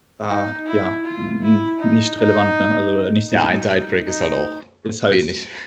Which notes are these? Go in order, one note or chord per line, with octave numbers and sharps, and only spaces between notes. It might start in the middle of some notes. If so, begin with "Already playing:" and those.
D#4
E4
F4
E4
D#4
D#4
D#4
D#4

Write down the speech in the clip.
war ja nicht relevant. Ne? Also nicht ja, ein Tidebreak ist halt auch ist halt, wenig.